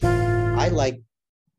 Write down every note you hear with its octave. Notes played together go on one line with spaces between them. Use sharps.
G1 A2 E3 F4